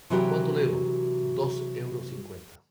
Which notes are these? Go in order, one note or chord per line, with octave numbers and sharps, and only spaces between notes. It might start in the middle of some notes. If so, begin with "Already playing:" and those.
C3 E3 F#3 F#4 G4 A#4